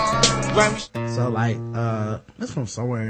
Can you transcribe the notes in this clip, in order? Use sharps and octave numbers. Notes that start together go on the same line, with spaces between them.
C2
A#2